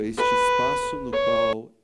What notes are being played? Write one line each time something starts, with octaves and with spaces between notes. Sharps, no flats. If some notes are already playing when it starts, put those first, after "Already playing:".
B4
C#5